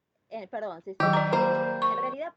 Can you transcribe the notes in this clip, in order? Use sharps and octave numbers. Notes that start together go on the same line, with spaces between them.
D#3 F#3 G4
D5 A#5
G3 A#3 C5
C#6